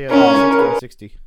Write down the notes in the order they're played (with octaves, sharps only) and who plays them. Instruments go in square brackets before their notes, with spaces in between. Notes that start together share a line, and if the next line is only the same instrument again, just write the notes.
[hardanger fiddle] C#4 [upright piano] A#4 C#5
[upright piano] A#4 C#5
A#4
G#4 B4